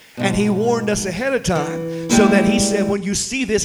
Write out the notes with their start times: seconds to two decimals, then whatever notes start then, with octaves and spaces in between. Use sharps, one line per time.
0.17 G#2 B2
1.55 E3
2.09 G3 G#3 A#3 E4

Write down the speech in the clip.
And he warned us ahead of time so that he said, when you see this